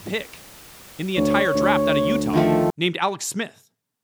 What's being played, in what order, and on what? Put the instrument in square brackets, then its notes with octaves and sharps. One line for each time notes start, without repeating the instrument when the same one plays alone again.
[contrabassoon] D2 [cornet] C#5
[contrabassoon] D2
[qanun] D#3 F3 A3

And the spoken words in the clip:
pick in the entire draft out of Utah named Alex Smith.